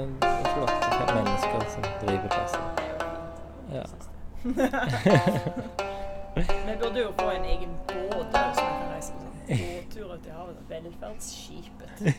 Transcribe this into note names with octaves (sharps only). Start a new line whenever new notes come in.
F4 G4
D#4 F4
D#4 F4
F4
E4 F#4
B3 C#4
C4
G#3
G#3
G3
F#3
F3
E3
D#3
E3
F3
G3
G3
G3
F#3
G3
A3
B3 C#4
C4 D4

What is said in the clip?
det er flotte mennesker som driver plassen. Det er jo fint. Ja. Synes det. Vi burde jo få en egen båt òg, så vi kan reise på sånn båttur ut i havet. Velferdsskipet.